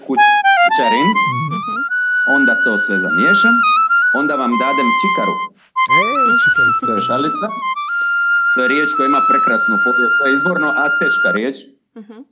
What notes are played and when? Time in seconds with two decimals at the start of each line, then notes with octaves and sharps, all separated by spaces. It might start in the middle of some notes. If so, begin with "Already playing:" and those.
0.17 G#5
0.43 G5
0.57 F5
0.70 A5
0.83 A#5
0.97 B5
1.14 C6
1.32 C#6
1.50 D6
1.63 D#6
1.76 F6
1.90 F#6
3.10 F6
3.63 D#6
3.77 E6
3.89 F6
4.02 F#6
4.16 F6
4.33 E6
4.51 C6
5.76 C6
5.89 C6
6.02 D6
6.15 E6
6.29 F6
6.42 F#6
6.55 F6
6.69 E6
6.82 E6
7.35 D#6
7.49 C#6
7.62 C6
7.75 D6
7.89 F6
8.95 E6
9.48 F6
10.54 F6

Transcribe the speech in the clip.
ku- kućarin, onda to sve zamiješam, onda vam dadem čikaru, E, čikarica. to je šalica, to je riječ koja ima prekrasnu povijest, to je izvorno astečka riječ,